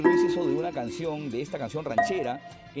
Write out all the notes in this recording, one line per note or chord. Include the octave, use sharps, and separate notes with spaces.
D#4 F4
F5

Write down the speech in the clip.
Ruiz hizo de una canción, de esta canción ranchera, que